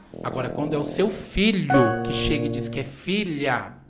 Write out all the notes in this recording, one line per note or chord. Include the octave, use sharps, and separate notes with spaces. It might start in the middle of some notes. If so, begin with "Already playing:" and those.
E1
A#2 C#5 F#5